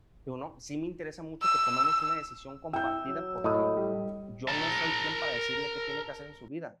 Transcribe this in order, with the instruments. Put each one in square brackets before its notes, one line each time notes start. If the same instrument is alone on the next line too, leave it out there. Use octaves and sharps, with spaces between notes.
[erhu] E6
[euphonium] E4 [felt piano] G5 G6 [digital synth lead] E6
[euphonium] F#3
[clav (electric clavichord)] A2 [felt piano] D#5 D#6
[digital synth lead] G3
[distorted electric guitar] A#4 A5